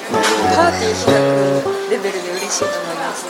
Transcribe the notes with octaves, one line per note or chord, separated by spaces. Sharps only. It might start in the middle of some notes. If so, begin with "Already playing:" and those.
A4
F#2
C#3
G4
D5